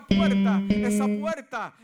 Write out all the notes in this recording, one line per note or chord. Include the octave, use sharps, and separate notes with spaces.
G3
G#3